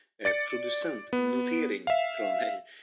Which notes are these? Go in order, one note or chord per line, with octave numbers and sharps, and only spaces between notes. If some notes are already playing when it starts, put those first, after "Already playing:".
D5 A6 C#7
B3
E5 F5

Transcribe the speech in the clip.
eh, producentnotering från mig.